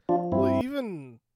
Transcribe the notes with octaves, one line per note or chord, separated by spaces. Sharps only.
F3 D4 F4
G2 C4 E4